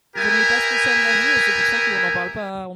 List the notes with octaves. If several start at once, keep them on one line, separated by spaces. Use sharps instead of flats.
B3 G4 A#4 E5 G#5